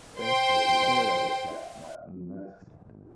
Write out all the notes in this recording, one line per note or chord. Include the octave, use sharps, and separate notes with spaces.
C5 G5 C6